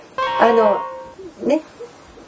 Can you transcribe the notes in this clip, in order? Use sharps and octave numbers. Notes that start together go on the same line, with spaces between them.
C5 A#5 C#6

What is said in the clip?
あのねい